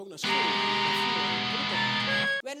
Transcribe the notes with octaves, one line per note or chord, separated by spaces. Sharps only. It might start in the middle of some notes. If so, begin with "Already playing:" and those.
G#3 B3 G4 A#5
A#5 A6
C#5 G#6